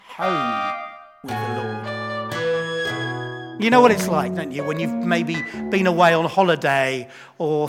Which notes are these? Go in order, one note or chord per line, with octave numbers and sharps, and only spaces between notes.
D#5 F5 G5 D6
A2 F#4 G#5
D5
E3 G#6
B2 E4 G#4
D3
F#2
C#5
A#3
B6
D2
C6